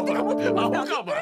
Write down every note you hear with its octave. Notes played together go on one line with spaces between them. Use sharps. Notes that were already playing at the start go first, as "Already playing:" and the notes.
Already playing: A3 D4
A2 G3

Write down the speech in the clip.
アホか、お前。